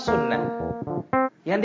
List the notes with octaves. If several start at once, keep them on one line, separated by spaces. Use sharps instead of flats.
E2 A#3
D3 F3
E2
D3 F3
C4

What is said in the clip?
sunnah. Yang